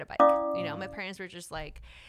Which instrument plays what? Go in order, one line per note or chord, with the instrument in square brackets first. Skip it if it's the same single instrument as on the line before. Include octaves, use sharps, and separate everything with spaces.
[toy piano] C#4 E4 D5 F5 D6 D#6